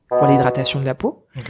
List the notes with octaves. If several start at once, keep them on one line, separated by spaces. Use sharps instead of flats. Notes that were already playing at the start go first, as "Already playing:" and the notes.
B2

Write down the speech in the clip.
pour l'hydratation de la peau.